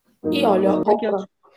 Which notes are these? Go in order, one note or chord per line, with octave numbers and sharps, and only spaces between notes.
G#2 F#3 A#3 D#4
F#3 A#3 D#4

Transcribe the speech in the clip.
e olha, opa,